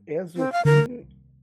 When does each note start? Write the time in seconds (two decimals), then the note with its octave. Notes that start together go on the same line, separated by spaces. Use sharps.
0.37 C4
0.52 F5
0.65 D3 A#4